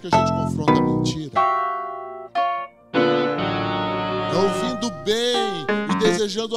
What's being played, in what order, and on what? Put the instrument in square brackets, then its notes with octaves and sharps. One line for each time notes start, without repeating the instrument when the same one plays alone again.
[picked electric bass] F1 [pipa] A4 E5
[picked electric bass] B1 B2 D#3 [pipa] B4
[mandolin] F#4 G4 E5 F5
F4 C#5
[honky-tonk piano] A#2 D3 [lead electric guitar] B3 [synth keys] F4 [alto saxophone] B4
[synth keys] A1 G5 [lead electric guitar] F#3 [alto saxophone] D#5
[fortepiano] G4
G#3
F#2
F3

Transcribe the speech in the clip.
que a gente confronta a mentira. É ouvindo bem e desejando